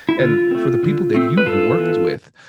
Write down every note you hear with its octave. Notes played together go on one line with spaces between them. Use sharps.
E4
D3 F4
A3 C4
D3
A3 C4
B4
G2 F4 A4
E3 B3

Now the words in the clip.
And for the people that you've worked with,